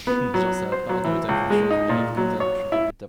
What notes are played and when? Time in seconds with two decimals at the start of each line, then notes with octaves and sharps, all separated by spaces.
0.07 B3
0.34 F#3
0.72 C5
0.89 F#3
1.04 E3
1.29 C#2
1.50 G#3
1.70 D#4
1.89 A#2
2.17 F#3
2.40 C#5
2.72 E4